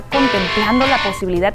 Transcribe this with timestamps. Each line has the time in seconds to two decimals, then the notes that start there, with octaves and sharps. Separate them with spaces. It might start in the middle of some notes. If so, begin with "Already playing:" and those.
0.14 G3 A3 B4
0.48 C6 C#6
0.82 D4 D#4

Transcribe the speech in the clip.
contemplando la posibilidad,